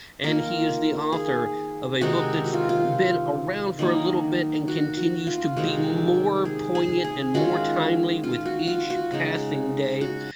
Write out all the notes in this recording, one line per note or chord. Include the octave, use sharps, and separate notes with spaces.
D#3 A#3 F4 A#4
G#4
C3 D#3 G#3 D#4 F#4
F#4
F4
F4
D#3 F#3 A#3 D#4
F#4
F#4
F4
C3 D#3 G#3 F#4
G#4
G#4
G#4
D#3 G#3 C#4 F4 F#4
F4
F#4
F4
F#4
C#3 G#3 D#4
F#4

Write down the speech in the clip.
and he is the author of a book that's been around for a little bit and continues to be more poignant and more timely with each passing day.